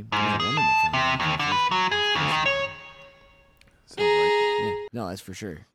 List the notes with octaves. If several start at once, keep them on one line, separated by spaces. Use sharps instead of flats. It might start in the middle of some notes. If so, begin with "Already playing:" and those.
G#2
G#4
A5
C3
D#2
D3
B4
F#3
G#4
D2
D#3
C#5
G#4 A#5